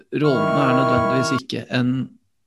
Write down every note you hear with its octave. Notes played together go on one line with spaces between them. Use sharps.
D#3 E4 C#6 F6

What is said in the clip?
rollene er nødvendigvis ikke en